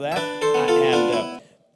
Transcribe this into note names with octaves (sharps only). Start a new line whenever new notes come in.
E5
D4 B4 D5
A4 C5
B3
F4 A4
B3 D4 F4
E4